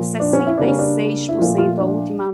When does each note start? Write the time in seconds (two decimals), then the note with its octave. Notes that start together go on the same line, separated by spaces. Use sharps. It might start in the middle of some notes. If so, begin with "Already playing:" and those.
Already playing: A#2 F3 A#3
0.20 D4
0.33 C#4
0.47 E4
0.58 C#3 G3 A#3 D4
0.68 C#4
0.79 D4
1.29 E4
1.38 A#2 F3 A3 F4
1.58 F4
1.78 D4